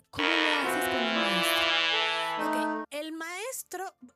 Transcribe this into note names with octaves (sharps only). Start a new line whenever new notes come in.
F2 A#4 B5 C#6
E3 C4 F4 F#4
E4 F4 D5
A4 B5
A3 D#4